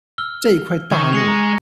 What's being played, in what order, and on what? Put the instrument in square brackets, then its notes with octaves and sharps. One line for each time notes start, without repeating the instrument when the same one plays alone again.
[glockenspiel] E6 F6 G7
[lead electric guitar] D#3 [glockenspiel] C#6 G#6
[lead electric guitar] G#3 [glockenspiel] A#6 C#7 F7
[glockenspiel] A#5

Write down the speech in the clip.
这一块大陆